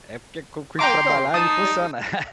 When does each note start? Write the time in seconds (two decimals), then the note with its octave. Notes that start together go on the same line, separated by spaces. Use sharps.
0.79 G5 A#5 C6 D6
1.34 D#4 A5 D#6